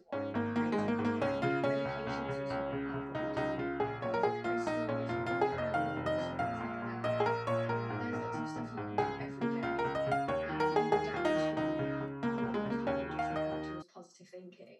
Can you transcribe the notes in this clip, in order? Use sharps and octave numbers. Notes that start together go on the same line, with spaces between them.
G#2 C#4
G#1 A#3
D#3 A#3
G#3
G#1
A#3
G#2
A#3
C#2 C#4
C#3 F4
C#3 C#4
C#2
C#2
C#3
C#2
C#3
C#3
C#2 D#4
C#2 D#4
C#3 F4
A#1 G#4
A#2 C#5
A#4
A#2 G#4
A#1 F4
A#1 D#4
A#2 C#4
F1 F4
F2 F4
G#4
F1
D#5
D#3 F5
F1
D#5
F2
A#1 F5
A#2
A#2
A#1 D#5
G#4
A#1 A#4
A#2 C#5
A#1 A#4
G#2
A#1
D#3
A#1
G#2
C#2 G#4
C#3
C#3 A#3
C#2 F4
A#4
C#2
D#5
C#3 F5
D#2 C#5
D#3
A#4
D#3 G#4
D#2 G#4
D#2 F4
D#4
D#3
C#2 D#4
C#3
C#3
C#2 A#3
A#3
C#2
G#3
C#3
A#3
D#2 C#4
D#3
F5
D#3
D#5
D#2